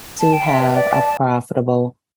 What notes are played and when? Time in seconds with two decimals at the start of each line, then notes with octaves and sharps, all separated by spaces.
0.19 A5
0.33 G5
0.46 E5
0.60 B4
0.74 D5
0.92 A5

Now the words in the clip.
to have a profitable